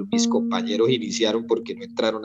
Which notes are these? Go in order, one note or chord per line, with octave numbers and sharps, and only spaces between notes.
A#3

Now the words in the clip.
mis compañeros iniciaron porque no entraron